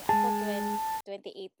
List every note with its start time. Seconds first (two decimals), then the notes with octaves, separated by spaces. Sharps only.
0.09 G#3 G#4 A5